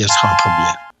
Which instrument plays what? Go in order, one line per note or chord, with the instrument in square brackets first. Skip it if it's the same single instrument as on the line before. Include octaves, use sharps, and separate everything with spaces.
[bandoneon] F5 G#5 A5 C6